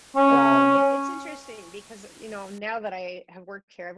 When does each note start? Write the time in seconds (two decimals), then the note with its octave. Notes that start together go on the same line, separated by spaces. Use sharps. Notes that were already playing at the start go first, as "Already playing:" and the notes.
0.16 C#4